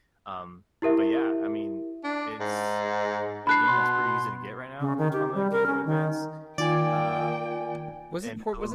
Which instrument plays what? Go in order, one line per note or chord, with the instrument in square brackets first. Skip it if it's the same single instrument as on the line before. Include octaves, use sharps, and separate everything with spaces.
[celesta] E4 G4 A#4 E5
[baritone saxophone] D4
G#2
[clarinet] D4 [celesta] B5 F#6 C7
[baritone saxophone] B2 [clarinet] C6
[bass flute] C#3
D#3
G4
G3
A#4
C#4
D#3
[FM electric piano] D#3 F4 G#5 [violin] A#3 G5 [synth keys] D5